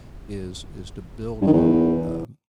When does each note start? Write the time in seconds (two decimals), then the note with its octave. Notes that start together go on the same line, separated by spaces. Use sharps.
1.41 G2
1.47 D#3
1.53 E2